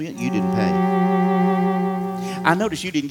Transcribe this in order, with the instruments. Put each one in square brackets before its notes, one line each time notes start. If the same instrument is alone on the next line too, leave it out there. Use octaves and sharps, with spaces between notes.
[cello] F#3 G4